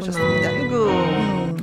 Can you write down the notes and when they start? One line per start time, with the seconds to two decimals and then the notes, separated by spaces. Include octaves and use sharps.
0.17 F#2 A2 B4 B6
0.82 F2 C4 D#4 A#4 F#5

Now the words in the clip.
하셨습니다. 이거, 음.